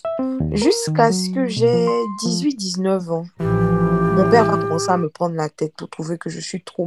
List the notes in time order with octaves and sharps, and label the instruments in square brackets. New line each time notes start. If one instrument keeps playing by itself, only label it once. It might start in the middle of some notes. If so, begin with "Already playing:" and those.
[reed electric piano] E5
C4
D#2
A#4
D#3
F#3
B2
F3
C6
F3
[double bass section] A1 F3 [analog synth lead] E3 [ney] G4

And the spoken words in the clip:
Jusqu'à ce que j'ai 18-19 ans. Mon père va commencer à me prendre la tête pour trouver que je suis trop